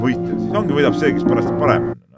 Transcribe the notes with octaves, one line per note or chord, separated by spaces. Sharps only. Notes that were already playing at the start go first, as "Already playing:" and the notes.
Already playing: F3 F5
A#1
A2
A#1
F3
F3
F3
A#2
A#1
A#1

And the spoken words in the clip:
võita, siis ongi, võidab see, kes parajasti parem on,